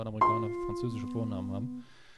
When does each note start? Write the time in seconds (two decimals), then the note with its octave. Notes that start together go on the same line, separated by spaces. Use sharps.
0.21 F4 C6
0.89 B3